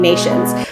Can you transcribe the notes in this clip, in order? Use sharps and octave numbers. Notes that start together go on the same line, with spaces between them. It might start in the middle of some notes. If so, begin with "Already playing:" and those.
Already playing: B2
G#3
B3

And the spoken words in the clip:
nations.